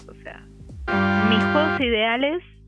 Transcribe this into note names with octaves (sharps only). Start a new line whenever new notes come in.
G2 G3 F4 G4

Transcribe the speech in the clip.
O sea, mis juegos ideales